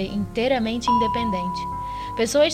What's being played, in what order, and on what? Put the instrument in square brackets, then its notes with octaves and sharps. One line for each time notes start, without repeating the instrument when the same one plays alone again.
[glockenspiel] B5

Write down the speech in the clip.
inteiramente independente. Pessoas